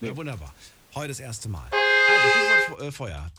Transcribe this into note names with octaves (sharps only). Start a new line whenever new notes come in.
G#4 C5